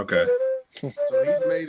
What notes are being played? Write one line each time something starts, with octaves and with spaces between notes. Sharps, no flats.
C5
B4
C5
D5
C5
D5
C5